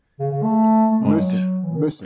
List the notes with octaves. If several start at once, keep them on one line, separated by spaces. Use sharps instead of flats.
C#3
C#3
A3
A3
G#3
F#3
E3
D#3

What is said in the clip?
Und müssen, müssen.